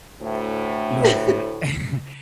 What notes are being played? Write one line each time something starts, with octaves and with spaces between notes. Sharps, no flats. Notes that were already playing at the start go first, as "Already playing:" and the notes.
D2 A2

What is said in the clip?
Lo de Fena-